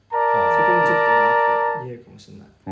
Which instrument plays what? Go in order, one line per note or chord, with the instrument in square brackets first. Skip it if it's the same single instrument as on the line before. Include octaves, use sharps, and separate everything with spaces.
[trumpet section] A#4 D5 A5 A#5